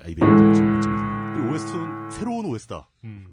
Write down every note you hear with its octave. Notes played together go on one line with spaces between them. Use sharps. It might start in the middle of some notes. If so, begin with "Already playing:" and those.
A2 D3 E3 G#3 A3